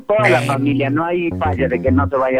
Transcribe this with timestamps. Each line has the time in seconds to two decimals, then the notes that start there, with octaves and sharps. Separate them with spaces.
0.19 B2
1.31 F#2
1.45 F#2
1.59 E2
1.73 F2
1.87 F#2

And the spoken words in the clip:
toda la familia, no hay falla de que no se vaya